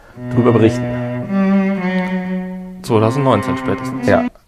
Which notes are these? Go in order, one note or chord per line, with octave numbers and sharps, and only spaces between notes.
B2
G3
F#3
C3
B3